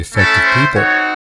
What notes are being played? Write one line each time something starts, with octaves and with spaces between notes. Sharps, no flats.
A3 C#4 E4 A4
C5
C4 D#4 F#4 C#5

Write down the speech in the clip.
Effective People.